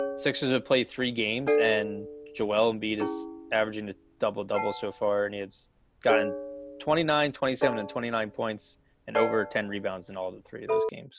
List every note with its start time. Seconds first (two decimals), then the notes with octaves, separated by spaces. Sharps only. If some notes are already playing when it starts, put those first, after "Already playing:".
Already playing: C#4 G#4 C#5
1.47 D4 A4 D5 F#5
3.00 C#4 E4 G#4
4.54 B4 F#5 A5
6.08 D4 G#4 C#5
7.61 C#4 G#4 D5 A5
9.15 B4 D5 F#5 A5 C#6
10.69 A4 E5 B5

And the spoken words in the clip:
Sixers have played three games, and Joel Embiid is averaging a double double so far, and he has gotten 29, 27, and 29 points and over 10 rebounds in all the three of those games.